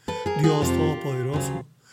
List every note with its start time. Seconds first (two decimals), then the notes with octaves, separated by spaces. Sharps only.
0.08 A4 B4
0.26 G#4 A#4
0.43 F#4 G#4
0.61 F2 C3 F3 F4 G4
1.32 D2 C#3 F#3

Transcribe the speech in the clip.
Dios Todopoderoso,